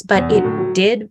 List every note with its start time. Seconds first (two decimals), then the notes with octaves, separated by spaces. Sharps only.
0.15 E2
0.29 D3 F#3
0.44 A2
0.58 F#3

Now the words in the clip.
but it did